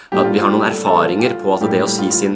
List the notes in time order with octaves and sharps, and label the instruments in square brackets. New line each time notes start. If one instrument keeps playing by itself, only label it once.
[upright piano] A2 G3 A#3 D4 [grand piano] G4
[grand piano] F4
F4
G4
A4
A4
F4
G4
F4
[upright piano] A2 G3 A#3 [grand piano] G4
[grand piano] F4
F4